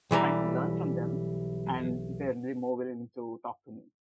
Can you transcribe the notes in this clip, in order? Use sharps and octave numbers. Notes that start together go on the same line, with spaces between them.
B1 E3 G3 A#5